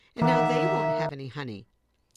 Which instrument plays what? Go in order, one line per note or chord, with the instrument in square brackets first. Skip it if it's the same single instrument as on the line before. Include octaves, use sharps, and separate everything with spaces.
[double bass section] D#3 [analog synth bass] E3 [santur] A#3 F#5 [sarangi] E5